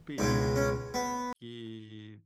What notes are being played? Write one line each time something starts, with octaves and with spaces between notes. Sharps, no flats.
C#2 B2 G#3 D#4
C#4
B3